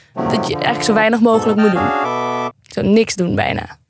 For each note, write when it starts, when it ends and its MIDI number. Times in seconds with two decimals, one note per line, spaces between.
0.17 0.47 48
0.17 0.47 51
0.17 0.47 53
0.17 0.47 54
0.17 0.47 57
0.52 1.01 50
0.52 1.01 53
1.33 1.54 44
1.33 1.54 47
1.33 1.54 69
1.58 1.72 75
1.58 1.72 79
1.58 1.72 81
1.58 1.72 89
1.75 2.04 61
1.75 2.04 62
1.75 2.04 66
1.75 2.04 68
1.75 2.04 77
2.04 2.47 47
2.04 2.47 59
2.04 2.47 69
2.04 2.47 76
2.04 2.47 86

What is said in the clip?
dat je eigenlijk zo weinig mogelijk moet doen. Zo niks doen bijna.